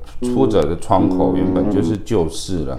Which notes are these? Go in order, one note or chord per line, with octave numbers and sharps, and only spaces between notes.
B2
A2
E2
F#2
G#2
F#2
E2